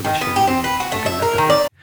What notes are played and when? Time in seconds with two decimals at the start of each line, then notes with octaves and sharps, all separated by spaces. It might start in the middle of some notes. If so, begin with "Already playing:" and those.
0.05 D#3
0.21 B3
0.36 G4
0.47 C4
0.64 B4
0.80 F#4
0.92 A3
1.06 E5
1.22 A#4
1.38 D#3
1.50 D5